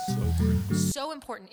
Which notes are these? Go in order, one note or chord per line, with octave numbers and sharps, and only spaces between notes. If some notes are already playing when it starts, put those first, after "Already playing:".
Already playing: F#5
B2 G3
E2
B2 F#3 A3
G2
D3 F#3 A3